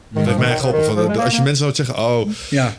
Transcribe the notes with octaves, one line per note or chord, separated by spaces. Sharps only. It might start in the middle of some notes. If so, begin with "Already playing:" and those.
D#3
F3
D#3
D#3
C#3
D#3
F3
G#3
A#3
A#3